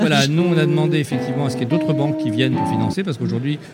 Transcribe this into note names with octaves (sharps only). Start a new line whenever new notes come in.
F3
C3 A3 B3
D#4
E2 E3 G3 C#4 G4 A5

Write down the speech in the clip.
Voilà, nous, on a demandé effectivement à ce qu'il y ait d'autres banques qui viennent pour financer, parce qu'aujourd'hui,